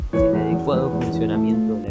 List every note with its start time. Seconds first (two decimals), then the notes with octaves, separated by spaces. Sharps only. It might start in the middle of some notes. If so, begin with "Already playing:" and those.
0.13 E3 C#5
0.33 E2
0.52 E2
0.73 E2 B4
0.93 E2
1.13 E3
1.33 A3
1.53 A3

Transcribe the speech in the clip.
en el adecuado funcionamiento de la